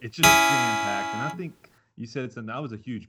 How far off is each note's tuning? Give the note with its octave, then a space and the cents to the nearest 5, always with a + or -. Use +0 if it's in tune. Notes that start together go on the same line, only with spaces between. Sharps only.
C#4 +5 E4 +0 D#6 +0